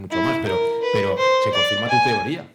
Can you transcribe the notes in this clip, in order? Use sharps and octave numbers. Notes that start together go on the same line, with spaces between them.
E4
A#4
B4
C5
D5
G#5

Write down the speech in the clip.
mucho más. Pero, pero se confirma tu teoría